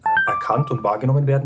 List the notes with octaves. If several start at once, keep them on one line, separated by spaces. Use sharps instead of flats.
A5
G6
D6